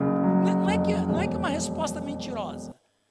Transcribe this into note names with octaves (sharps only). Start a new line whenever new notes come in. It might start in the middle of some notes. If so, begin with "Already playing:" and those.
Already playing: F#1 C#3
F#3
F2
E1